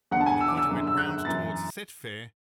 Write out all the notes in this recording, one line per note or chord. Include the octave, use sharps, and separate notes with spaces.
E2 D3 F#5
A5
G#5
E6
D6
E6
F#2 D3
E6
F#6
F#2 E3 A6